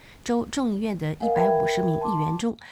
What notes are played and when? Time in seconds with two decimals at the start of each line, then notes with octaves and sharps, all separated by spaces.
1.20 A#4 D#5 F5 F#5 G#5
1.35 A#4 B4 E5 G5 B5 G#6
2.01 A5 C6 D6